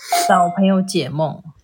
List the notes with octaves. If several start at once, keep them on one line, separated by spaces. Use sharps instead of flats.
F5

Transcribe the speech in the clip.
找朋友解梦，